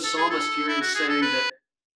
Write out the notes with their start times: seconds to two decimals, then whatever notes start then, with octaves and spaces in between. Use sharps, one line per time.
0.04 A4
0.17 G#4
0.30 A4
0.68 E4
0.81 F#4
0.95 G#4
1.08 A4
1.22 B4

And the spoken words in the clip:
psalmist here is saying that